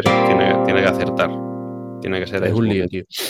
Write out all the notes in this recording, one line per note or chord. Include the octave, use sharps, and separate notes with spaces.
A#2 G3 A#3 C4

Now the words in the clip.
Tiene que, tiene, que acertar. Tiene que ser. Es un lío, tío.